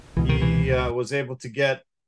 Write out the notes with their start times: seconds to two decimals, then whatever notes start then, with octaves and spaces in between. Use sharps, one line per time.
0.16 C#2 B2 E3
0.29 D#3
0.41 E3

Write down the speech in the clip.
He uh, was able to get